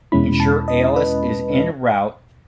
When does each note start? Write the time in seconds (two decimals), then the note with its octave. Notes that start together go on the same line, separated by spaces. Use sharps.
0.12 E2 B2 G#3 C#4 E4 B5
0.40 A5
0.68 D#5
0.96 B4